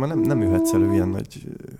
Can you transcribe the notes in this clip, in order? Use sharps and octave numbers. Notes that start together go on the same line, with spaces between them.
E4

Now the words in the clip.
már nem, nem jöhetsz elő ilyen nagy